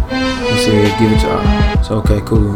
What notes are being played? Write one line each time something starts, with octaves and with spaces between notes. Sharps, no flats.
C4 C5
B3 B4
A3 A4
G#3 G#4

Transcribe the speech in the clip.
He said, give it y'all. So okay, cool.